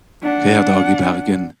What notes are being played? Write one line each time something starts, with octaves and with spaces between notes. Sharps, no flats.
D4 F#5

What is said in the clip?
Hver dag i Bergen.